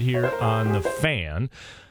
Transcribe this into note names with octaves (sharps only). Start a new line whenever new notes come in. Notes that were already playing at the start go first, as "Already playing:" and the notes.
C#5
C5
A#4
G#4
G4
G#4
C5